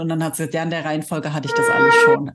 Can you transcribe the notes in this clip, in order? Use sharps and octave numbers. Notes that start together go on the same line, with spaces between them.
A#4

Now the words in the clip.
Und dann hat sie gesagt, ja, in der Reihenfolge hatte ich das alles schon.